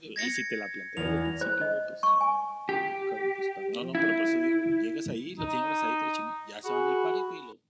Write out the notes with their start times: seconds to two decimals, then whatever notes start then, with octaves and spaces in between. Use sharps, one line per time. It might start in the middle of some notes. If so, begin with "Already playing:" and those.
0.16 G#6 A#6 C#7
0.97 E2 F7
1.41 C5
1.61 D#5
2.03 C#6
2.21 G#5
2.69 G4
3.95 E4
5.39 D#4
6.64 F#4 G#4 B5